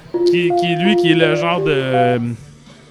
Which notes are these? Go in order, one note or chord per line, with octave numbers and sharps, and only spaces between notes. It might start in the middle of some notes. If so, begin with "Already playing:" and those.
F4
F5
F4
D5
G4
F5